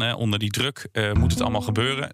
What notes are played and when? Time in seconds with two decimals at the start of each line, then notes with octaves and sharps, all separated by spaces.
1.15 E2
1.37 B3